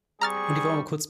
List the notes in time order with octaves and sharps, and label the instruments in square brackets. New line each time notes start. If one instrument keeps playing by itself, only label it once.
[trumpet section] G3 C4 C#6 [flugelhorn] G#4 [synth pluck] A#5 F6 A6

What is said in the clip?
Und die wollen wir kurz